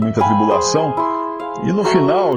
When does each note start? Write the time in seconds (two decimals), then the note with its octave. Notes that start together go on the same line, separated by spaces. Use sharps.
0.02 E5
0.19 F5 G5 G#5 B5
0.51 G#4 C5
0.97 E4 C6
1.40 F5
1.84 A3 F#4 A#4